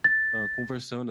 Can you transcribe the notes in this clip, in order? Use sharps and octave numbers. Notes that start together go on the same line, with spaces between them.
A6